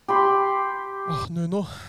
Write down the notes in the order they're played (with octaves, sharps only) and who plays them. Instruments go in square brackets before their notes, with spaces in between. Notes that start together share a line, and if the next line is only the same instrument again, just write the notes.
[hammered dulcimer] G4 B5 C6